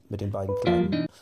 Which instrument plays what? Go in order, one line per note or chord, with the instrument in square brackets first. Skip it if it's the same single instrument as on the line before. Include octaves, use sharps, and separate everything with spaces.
[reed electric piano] B4
[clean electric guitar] F3 F#3 A#3 [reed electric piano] F4
[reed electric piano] G3
[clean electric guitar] B2 E3 D#4 [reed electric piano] D4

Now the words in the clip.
mit den beiden Kleinen.